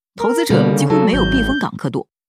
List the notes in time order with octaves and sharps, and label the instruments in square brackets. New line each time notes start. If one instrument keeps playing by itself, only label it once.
[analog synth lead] A#4
[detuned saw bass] B2 [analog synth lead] D3 [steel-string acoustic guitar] G3 A#3
[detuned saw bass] C#3
[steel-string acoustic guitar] F#3 [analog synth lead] A4
[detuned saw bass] G#1 [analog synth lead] G6